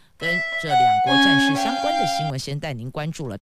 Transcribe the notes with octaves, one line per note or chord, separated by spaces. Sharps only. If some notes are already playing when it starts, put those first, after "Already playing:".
E5
F#5
C#4 G#5
F5 G5